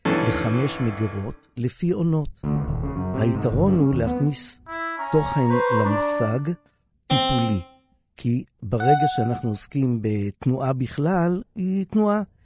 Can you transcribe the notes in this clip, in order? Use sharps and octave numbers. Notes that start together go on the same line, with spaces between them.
G#1 G2 E3 C#4 A4 A5
D2
C#2
D#1
C#3
F#2
C3
G#2
G1
G2
C#4
D#2
B3
E4
C#4 A#5 C#6
B4 C5
D4 D5
C4
F#5